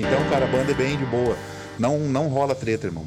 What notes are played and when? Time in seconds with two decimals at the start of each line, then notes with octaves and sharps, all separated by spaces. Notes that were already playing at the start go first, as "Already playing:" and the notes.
0.03 F2 D#3 G3 D4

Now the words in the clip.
Então, cara, a banda é bem de boa. Não, não rola treta, irmão.